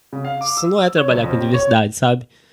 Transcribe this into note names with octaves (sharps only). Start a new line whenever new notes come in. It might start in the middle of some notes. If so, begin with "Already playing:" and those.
C#3
F5
D6
E6
E6
C#5
F#1
F2
G4
C#5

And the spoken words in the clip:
Isso não é trabalhar com diversidade, sabe?